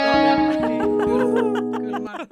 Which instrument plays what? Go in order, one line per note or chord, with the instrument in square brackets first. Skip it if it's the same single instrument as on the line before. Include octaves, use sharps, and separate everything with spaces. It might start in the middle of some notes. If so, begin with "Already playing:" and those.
Already playing: [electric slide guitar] C#4 [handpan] D#5
[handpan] D#4
D#4
B3
G#4
B3